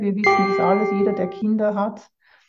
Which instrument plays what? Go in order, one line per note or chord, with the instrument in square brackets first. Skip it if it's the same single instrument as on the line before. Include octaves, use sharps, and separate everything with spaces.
[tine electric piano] G4 C7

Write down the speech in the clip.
Wir wissen das alles, jeder, der Kinder hat.